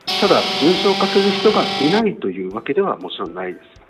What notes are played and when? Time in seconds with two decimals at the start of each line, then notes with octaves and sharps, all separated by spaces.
0.08 G3 F#4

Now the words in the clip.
ただ重症化する人がいないというわけではもちろんないです。